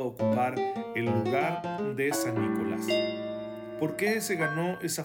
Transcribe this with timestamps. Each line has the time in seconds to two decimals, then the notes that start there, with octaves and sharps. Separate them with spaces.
0.19 A2
0.32 D4
0.57 G4
0.76 A#3
1.06 G#2
1.25 F#4
1.41 F3
1.64 F3
1.78 G#3
2.11 E4 C#5 F#5
2.36 A2 G3 D4
2.88 F4 D#5
4.07 F5
4.40 C#6 G6